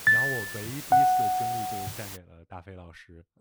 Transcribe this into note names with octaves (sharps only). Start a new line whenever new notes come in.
A6
F#5